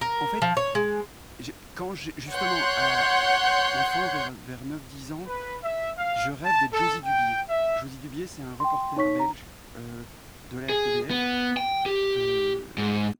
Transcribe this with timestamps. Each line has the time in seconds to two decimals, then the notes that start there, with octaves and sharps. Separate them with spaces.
0.01 A#4
0.42 F3
0.57 C#5
0.75 G#3
2.32 C#5 F#5 C6 G6
5.27 B4
5.63 E5
5.97 F5
6.44 A5
6.72 A4
7.03 G5
7.49 E5
8.60 G5 C6
8.97 D#4 C#5 C#6 B6
9.20 A#5
10.69 G#4
11.11 B3
11.57 G5
11.86 G4
12.78 G#2